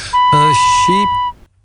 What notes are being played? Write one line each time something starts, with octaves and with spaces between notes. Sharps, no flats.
B5